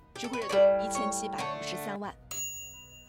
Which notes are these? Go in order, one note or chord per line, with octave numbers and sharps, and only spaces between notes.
G4
A4
B4
C#5
A2 G3 D5
C#5
D3 A3 C#5